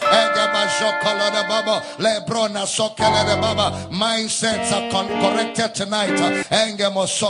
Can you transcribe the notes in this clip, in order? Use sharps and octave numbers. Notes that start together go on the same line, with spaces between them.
D4 F4 E6
F#1 E4 F#4 G5 A5 C6 C#7
A#3 E5
A#3 D4 G#4 D#5
G3 D4 C5